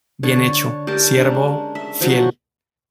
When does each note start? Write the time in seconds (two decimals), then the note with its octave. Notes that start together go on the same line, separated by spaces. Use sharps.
0.23 D3 C#5 A5
0.87 G4 A#4 A5
1.17 G#3 C#4 D4
1.75 E5
2.01 F3 F#3 F#4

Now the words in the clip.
bien hecho, siervo fiel,